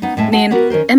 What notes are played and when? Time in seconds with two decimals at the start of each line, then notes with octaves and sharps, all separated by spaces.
0.02 B3 D#4
0.17 A2 G#3 E5 A5
0.32 G#4 F#5 A5
0.51 B3 F#4 G4 A#4
0.70 D#3 C#4 A#4 C5